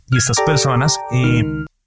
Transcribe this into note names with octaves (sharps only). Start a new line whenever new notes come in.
F6 G#6
G4 A4 D5 G5 A#5 D6
C#2 D#3 F6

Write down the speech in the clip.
Y estas personas, eh,